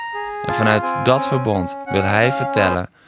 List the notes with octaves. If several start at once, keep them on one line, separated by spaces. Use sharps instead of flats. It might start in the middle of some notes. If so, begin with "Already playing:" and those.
Already playing: A#5
G#4
F4 A5
C4 G#5
C#4
C#4
C#4 F#5
C#4 F5
B3 C5